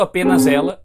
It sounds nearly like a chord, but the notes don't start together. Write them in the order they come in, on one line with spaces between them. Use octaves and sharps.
C4 G#4 C#4